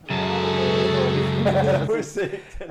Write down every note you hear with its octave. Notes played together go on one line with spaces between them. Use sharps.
C#2 F#2 F#4 G#4 A4 A5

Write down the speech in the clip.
Så laver du det, Øh. jeg står lige udsigten.